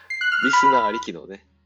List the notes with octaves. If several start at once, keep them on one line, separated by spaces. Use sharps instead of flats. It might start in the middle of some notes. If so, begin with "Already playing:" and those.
C7
F#6
F6
F6
B5